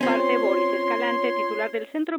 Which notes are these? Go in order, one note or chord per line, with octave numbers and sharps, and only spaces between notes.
C4 C#4 F4 C#5 C6